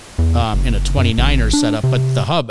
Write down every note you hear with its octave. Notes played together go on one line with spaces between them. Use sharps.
E2
F#1
F#2
G#1
D4
C3